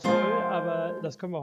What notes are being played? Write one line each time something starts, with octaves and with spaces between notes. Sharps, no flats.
F3 G#3 F4 A#4 C5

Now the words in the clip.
voll, aber das können wir